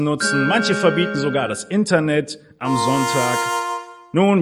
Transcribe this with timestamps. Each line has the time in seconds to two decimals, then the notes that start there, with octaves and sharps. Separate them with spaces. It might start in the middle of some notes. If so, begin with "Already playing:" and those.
0.20 G#3 C#5 F6 G6
2.64 F4 A#4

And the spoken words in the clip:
nutzen. Manche verbieten sogar das Internet am Sonntag. Nun,